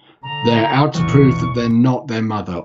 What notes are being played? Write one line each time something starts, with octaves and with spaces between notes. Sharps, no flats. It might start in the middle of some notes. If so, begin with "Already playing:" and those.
D3 A#5
A#1 E2 B2 C#6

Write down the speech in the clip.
They're out to prove that they're not their mother.